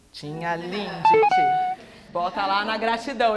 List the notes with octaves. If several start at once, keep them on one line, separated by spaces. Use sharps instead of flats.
A5
A4
G#5
F#5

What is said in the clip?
Tinha Lindt. Bota lá na gratidão.